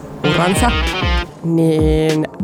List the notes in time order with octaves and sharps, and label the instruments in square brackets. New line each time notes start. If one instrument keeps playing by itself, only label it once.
[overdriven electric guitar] F3
E3
D#3
D#3
E3
F#3
F3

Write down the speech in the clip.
uransa, niin